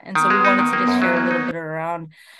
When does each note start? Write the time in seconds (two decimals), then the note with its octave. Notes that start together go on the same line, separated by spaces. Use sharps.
0.15 D#3 B3
0.30 G#3
0.45 D#4
0.59 D#3
0.73 A#3
0.88 F#2
1.02 F#3 B3
1.17 A#3
1.31 D#4